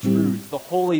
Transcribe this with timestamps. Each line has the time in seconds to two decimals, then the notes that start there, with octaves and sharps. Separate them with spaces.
0.03 A2 G3 C4 E4 G4